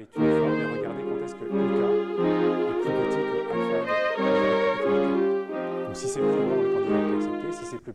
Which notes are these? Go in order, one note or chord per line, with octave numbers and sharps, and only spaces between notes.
D#3 A#3 D#4 G4 A#4
G#4 C5
G3 C#4 F4 G#4
G3 C#4 F4 G#4
F3 C4 D#4 F4 G#4
D#3 G#3 C4 D#4 G4 A#4
F3 A#3 C#4 A#4 C#5
C5 D#5
G3 C4 D#4 A#4 C#5
G3 C#4 F4 G#4
G4
F3 C4 D#4 G4
D#3 G#3 C4 F4 G#4
G4
D#3 G#3 D#4
F4